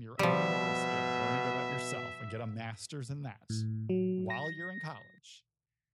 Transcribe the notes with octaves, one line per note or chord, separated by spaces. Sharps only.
B2 F3 G3 E5
A2
F#3
A#6